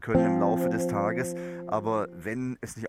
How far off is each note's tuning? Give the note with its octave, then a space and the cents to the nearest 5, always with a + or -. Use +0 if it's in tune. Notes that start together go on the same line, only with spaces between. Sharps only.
F3 -5 C4 +0